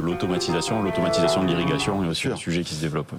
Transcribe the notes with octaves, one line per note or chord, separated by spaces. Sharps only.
F3 F#4
F#4
C4
F4 G4
D#4 F4 G4
F3
A3
E3
A4
E2 F#4 G#4
C#3
F4 G4
C#3
F#2